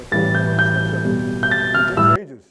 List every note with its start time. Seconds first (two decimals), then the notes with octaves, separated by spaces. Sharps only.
0.12 A2 E3 G3 A6
0.35 G6
0.59 G6
1.05 B2 G3
1.43 G6
1.51 A6
1.74 F6
1.97 A2 G3 E6